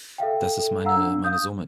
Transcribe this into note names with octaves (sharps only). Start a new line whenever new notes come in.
A4 E5 F5 G5
A4
F5 F#5 A#5 E6
D4
F5 D#6 G6